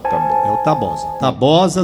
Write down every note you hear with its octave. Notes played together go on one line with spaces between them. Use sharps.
C5 G#5 A5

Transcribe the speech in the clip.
Tabosa. É o Tabosa. Tabosa